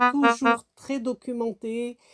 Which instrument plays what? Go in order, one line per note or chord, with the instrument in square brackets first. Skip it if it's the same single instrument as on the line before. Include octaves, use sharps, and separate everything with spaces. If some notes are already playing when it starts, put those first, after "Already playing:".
[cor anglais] B3
A#3
A#3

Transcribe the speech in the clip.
toujours très documenté